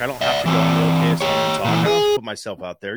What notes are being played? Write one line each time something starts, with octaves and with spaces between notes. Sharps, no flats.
D5 E5
E3 C4
G4 C#5
A#2 E3
G#4